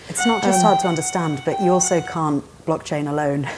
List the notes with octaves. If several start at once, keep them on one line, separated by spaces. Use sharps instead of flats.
F#5
G5
F#5
G5
F#5